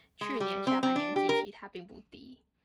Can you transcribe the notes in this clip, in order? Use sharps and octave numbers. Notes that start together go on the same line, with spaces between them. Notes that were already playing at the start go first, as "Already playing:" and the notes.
G#3
G3
C4
C4
D4
G4
A#4